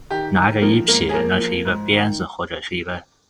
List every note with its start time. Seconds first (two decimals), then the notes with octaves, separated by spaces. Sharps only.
0.11 D#3 G4
0.36 D#3
0.62 F3 A#3 A#4
0.88 G#2 A#3 A#4
1.09 G#4
1.13 F3 A#3 A#4
1.39 F3
1.65 G#2
1.91 D#3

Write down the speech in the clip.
拿着一撇，那是一个鞭子或者是一个